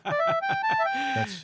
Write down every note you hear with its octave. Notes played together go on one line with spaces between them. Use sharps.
D5
E5
G5
A5
E5
G5